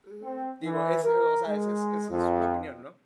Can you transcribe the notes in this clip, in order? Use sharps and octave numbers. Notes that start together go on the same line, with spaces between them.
C4
E3
A#4
G#3
F2